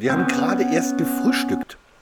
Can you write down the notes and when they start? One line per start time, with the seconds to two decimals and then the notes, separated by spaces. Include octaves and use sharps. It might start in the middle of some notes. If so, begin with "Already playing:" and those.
0.10 C4
0.16 B3 C#4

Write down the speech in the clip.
Die haben gerade erst gefrühstückt.